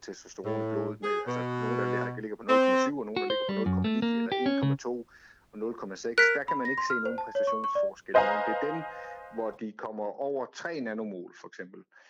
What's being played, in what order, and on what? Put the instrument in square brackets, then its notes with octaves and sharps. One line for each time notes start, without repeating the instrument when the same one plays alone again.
[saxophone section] A2
G#4
B2
C4
[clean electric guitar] F#4
C5
G3
F#2
A3
A#3
G4
C#4
C#3
[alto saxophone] A#4 [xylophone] F#6 B6
[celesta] B5
A#6
C6
F6
C5
A5
C#5
C#6
C#6
D5
[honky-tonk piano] B4 C5 D#5 F5 G#5 A#5